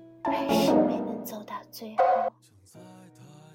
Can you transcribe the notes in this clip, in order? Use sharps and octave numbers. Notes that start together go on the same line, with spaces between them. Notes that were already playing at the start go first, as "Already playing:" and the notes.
C#4 E4 A5
F3 A3 C#4
G3 A#3 B3 D4 D#4
C5 D#5 F5 F#5 B5 C#6